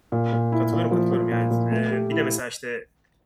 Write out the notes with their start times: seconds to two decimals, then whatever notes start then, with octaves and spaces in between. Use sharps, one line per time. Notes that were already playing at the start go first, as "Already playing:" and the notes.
0.12 A#2
0.33 A#2
0.52 E4
0.73 A#2
0.91 F3
1.12 F3
1.32 A#2
1.51 A#2
1.71 A3
1.91 G4
2.11 E4